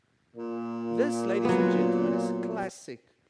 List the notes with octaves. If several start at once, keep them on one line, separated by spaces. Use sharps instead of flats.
A#2
F#3 B3